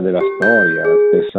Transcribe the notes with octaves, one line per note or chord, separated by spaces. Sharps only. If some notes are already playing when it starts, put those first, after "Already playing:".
G4
G6
G#4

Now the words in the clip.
della storia, la stessa